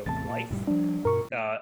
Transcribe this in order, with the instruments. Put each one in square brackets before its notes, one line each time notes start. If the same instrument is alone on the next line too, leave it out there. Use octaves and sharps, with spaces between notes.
[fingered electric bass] A1 E2 C3 [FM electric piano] A5 A6
[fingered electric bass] A#2
F1 A2 G3
[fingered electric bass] F3 G3 [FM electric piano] D4
[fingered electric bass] G2 B2 [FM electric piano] A#4 C#6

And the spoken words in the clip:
of life uh,